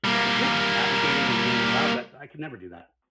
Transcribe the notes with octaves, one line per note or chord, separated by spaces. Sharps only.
G3 A#3